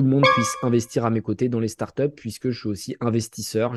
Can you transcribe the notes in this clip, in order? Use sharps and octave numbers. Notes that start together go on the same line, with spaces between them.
C5 C#6 D6 G#6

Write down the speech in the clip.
le monde puisse investir à mes côtés dans les startups, puisque je suis aussi investisseur.